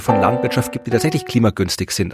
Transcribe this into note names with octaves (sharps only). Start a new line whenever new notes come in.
B3 C4 A#4 D5 G5 A5
F#4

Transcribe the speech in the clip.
von Landwirtschaft gibt, die tatsächlich klimagünstig sind.